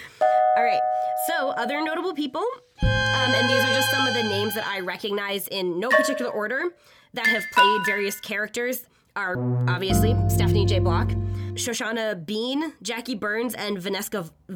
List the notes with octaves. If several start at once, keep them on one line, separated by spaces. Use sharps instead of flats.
D#5 F#5
A2 C5 G#5 G6
D5 D#5 C#6 A6 A#6
A6 C7
B5 F#6 F7
A6 C7
B2
A1 G2 A3 F4